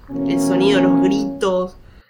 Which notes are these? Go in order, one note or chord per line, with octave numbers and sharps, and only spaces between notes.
B2 E3 A3 A#3 C#4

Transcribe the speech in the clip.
el sonido, los gritos,